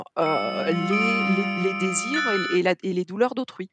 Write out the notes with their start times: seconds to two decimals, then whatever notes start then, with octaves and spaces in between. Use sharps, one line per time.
0.22 G3 F4 E6 C#7
0.91 D#6 D7
2.14 E6 F#6 A6